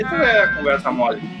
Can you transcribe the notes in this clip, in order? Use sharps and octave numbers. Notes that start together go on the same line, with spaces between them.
C4
C#4
C5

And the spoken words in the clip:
Isso é conversa mole?